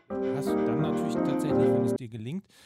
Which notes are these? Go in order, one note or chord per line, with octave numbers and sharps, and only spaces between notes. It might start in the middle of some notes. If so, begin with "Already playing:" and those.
G3 C4 G4
G3 A#3 D#4 G4
D#3 G3 A#3 F4
F3 C4 D#4
A#2 G3 C4 G4